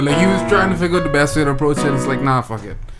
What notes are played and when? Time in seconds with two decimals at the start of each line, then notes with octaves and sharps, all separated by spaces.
0.09 A#2 A#3 E4 B4
0.94 C#5
1.77 F#3 B3 D#4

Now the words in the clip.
Like you was trying to figure out the best way to approach it. And it's like, nah, fuck it.